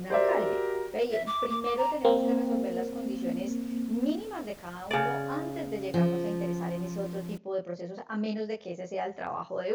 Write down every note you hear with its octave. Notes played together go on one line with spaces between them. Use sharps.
F#4 G4 A#4 C5 D5 E5
E5
D6
D6
D6
A#5
A#3 C4
C#3 D5
F3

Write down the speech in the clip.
un alcalde. Primero tenemos que resolver las condiciones mínimas de cada uno antes de llegarnos a interesar en ese otro tipo de procesos, a menos de que ese sea el trabajo de